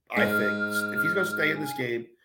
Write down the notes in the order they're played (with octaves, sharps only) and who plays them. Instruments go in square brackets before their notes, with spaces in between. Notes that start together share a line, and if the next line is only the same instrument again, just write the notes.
[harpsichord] G#2 [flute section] F6
[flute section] G#5